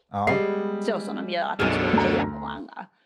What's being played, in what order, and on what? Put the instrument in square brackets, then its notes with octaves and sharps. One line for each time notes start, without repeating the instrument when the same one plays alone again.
[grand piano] G3 C7 [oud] G#3 B3
[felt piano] B1 G#4 F6 [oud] F#2 G#3 [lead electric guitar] B2 D3
[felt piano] D2 A#5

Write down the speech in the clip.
ja. Så som de gör, att de står och kliar på varandra.